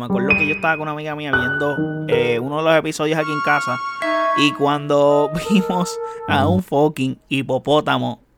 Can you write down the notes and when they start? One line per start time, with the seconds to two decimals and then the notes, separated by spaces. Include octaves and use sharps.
0.10 G3
0.30 D#7
1.33 F#6
1.77 D#3
2.12 A#4
3.19 C#6 F6
4.02 D#4 E5 C#6 G#6
5.08 D#5
5.46 A4 A#4
6.29 G2 G#3